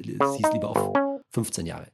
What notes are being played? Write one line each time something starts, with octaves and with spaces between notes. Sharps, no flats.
C#3
D#4
G1
C#4